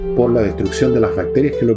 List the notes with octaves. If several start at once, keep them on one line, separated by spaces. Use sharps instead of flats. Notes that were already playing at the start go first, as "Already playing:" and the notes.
Already playing: F3 G4
D2
D2 A4
D3
B4